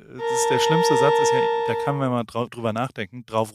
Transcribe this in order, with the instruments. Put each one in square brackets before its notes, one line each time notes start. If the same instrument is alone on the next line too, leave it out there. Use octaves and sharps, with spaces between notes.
[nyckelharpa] A#4 A5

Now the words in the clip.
das ist der schlimmste Satz, ist ja, da kann man mal drau drüber nachdenken, drauf